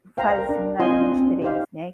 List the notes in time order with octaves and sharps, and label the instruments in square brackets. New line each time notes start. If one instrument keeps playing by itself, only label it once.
[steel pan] C5 F5 A#5 [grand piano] G5
[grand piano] D5
A#4
D4
[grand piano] C4 [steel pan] F4 C5 D#5 G#5 C6
[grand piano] C4
D4
C4
D4
[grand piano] D#4 [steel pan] G4 C5 F5